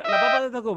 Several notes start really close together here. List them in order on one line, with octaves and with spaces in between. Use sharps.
E5 D#5 G5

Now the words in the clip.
la papa de Taco